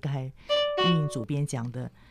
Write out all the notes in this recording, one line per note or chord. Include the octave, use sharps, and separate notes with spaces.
D5
F#4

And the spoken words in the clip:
刚才玉颖主编讲的，